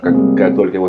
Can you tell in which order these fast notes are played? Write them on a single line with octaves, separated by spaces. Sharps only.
C4 C3 A#3 G#3 G3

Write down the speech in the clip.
как, как только его